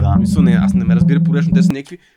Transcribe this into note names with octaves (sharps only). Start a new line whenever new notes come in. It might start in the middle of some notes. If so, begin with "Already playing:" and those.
Already playing: F2 C3
F#3 G#3
G#3
F3 G3
G3
F#3
F3
E3 F#3
F3 G3